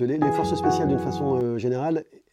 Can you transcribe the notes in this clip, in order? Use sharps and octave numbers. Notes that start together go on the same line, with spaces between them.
E3 G#4 G#5
F#2
E3 F#4 F#5
F#2
E3